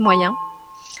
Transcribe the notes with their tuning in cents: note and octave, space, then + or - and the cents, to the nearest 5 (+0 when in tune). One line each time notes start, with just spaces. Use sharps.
A5 +0 C6 +40